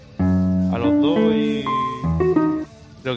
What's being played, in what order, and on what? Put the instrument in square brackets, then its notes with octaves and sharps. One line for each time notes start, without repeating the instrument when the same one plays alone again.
[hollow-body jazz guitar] F#2
D4
A3
C6
E2
F#4
D#4